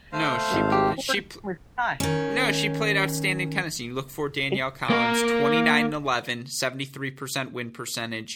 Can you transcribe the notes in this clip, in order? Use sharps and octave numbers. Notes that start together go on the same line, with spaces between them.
A3 C5 F5
G#1
G4
D#3 C#4
A#3 A#4